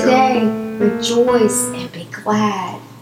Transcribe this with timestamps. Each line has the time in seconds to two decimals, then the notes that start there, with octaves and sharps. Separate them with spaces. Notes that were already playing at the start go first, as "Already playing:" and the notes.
Already playing: A3
0.35 A3
0.81 A#3
1.28 B3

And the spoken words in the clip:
today. Rejoice and be glad.